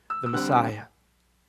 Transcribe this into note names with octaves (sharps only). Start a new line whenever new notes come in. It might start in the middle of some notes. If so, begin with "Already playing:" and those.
E6
E6
D3 G3 C4 F#6